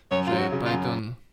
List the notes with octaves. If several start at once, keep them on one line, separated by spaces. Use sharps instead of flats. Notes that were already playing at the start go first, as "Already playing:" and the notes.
F#2 C#5
F4
F#3
F#4
C#3
F4
F#2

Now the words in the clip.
že Python